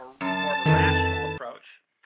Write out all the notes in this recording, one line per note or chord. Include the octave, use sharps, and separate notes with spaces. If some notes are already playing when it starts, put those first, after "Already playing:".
F#2 A5
F2 D#3 E4 A4 B4